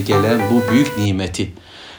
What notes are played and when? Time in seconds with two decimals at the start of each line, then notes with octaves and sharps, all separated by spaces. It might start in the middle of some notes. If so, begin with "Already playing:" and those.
0.11 D3 G4
0.26 A4
0.39 G4 B4
0.54 B4
0.68 A3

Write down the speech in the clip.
gelen bu büyük nimeti